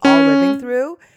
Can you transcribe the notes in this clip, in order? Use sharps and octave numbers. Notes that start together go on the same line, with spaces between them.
C#4